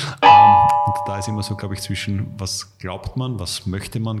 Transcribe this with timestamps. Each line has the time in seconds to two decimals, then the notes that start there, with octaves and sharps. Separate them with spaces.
0.23 D5 G#5 A5 B5